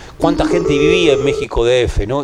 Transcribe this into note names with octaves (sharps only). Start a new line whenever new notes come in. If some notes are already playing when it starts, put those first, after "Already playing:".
D4
D#4
F#4 G#4
G4 A4
G#4
A4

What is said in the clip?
cuánta gente vivía en México DF, ¿no?